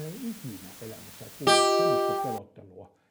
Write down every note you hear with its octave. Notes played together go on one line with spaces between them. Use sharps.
F4 G4 D#5